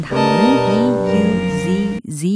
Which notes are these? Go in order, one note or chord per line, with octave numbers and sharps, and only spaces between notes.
G2 A3 A#4 D#5 A5
B2
F#2 F3 A#4